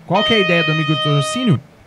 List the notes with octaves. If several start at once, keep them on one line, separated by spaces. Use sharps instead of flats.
D#5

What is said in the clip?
Qual que é a ideia do Amigo Trocínio?